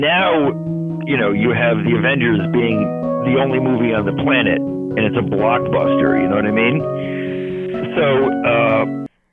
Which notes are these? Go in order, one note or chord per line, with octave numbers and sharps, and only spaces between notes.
D#4 D#5
E3
E3
D#4
B3
E3
E3
E3
E3
E3
E5
B3
D#5
B3
B3 C#5
E3
D#4
D#4
C#3 B4
C#4
C#4
F#3
C#3 B4
C#3
F#3 C#5
C#3
C#5
C#4 D#5
C#4 F#5
E5
F#3
C#5
F#3
C#3 D#5
F#3
F#3
F#3
A#3 E5
A#3
C#4 F#5
C#3
A#3 E5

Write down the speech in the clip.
now, you know, you have the Avengers being the only movie on the planet, and it's a blockbuster. You know what I mean? So uh,